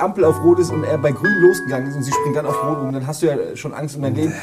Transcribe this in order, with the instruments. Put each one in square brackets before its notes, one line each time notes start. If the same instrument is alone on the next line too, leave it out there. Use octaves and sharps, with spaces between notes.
[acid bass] G2 [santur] F#4 A5
[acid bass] G#2 [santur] B5 D6
[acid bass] C#4 [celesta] G#6
[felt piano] A4 B5
[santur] A3 B3 E5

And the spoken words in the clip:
Ampel auf Rot ist und er bei Grün losgegangen ist und sie springt dann auf Rot rum, dann hast du ja schon Angst um dein Leben.